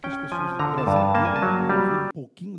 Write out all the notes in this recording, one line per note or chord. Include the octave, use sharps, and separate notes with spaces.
C#4 G5
F3 G#5
D3 A#5
A5
G2
A5
A#3 A5
G#5
A5
F#3
G3